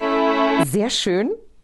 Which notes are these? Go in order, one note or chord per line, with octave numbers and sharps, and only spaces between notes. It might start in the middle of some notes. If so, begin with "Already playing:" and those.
Already playing: A3 C#4 E4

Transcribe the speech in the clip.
sehr schön,